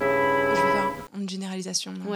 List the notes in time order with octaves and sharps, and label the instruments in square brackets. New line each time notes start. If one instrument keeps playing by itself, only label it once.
[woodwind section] G2 C#3 E4 B5